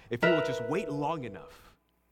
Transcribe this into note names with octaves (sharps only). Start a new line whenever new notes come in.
A#4 B4 E5 A#5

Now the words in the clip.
If you will just wait long enough